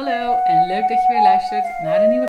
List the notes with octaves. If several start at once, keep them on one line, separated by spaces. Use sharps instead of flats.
F5
F5
F#5
G#5
F#5
F#5
F5
D#5